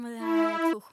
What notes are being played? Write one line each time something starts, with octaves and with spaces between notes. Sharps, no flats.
E4